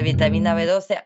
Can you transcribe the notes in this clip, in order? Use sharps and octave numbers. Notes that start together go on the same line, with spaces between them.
A#2
C3
F#2
G#3